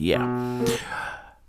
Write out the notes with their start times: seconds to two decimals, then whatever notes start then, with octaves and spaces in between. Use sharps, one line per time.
0.14 B2
0.60 A#3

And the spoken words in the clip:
Ja. Yeah.